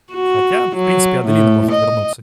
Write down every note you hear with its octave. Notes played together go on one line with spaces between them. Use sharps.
F#4
F#3
A2
D#5